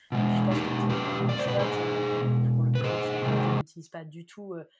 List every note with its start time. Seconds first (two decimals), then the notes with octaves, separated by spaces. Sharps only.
0.12 B2 G#3
0.51 D#4 G4
0.90 G4 B4
1.29 D5
1.39 C5
1.48 B4
1.59 G#4 C5
2.75 B4
2.84 G#4 C5
3.22 C3 D#3 G#3